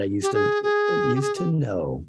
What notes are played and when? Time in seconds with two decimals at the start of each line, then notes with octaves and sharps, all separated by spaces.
0.22 G4
0.34 G#4
0.63 G#4
1.15 G4
1.21 G#4
1.36 G4